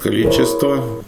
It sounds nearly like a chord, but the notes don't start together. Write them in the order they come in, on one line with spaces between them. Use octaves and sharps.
E4 G#4 A#4 C#5 C5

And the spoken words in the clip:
количество,